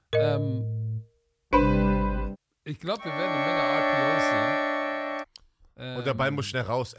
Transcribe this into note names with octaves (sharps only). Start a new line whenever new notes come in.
A2 A#4 D#5
G#1 C3 G3 D4 B4 C5 B5
D4 C#5 D#5 E5 G5 C#6